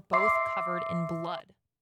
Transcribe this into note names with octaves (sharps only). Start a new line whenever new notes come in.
E5 C6 D6 C7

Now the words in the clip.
both covered in blood.